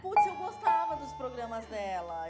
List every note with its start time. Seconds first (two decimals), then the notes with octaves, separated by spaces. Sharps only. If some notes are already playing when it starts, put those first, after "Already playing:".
0.16 G#5
0.67 A5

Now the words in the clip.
Putz, eu gostava dos programas dela.